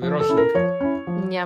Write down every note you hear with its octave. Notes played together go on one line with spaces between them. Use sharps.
F3
A4
C#4 E4
A#4
F3 C#5
C#4 E4
F3